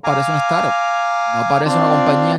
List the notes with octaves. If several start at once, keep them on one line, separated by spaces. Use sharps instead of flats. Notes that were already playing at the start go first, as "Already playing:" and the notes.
F5 G#5 A#5 D6
C4 D4 F4 D5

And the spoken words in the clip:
parece una startup. No parece una compañía